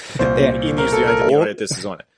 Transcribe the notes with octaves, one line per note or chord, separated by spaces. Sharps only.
C2 A#2 C5
A#4
A4
A#4